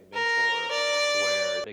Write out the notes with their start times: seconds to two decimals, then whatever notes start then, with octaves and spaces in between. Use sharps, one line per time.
0.14 A#4
0.71 D5